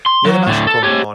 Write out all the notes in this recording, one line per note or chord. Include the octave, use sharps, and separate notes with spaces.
C6
F#3
A2 D3
A4
G4 C#5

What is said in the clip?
Y además, como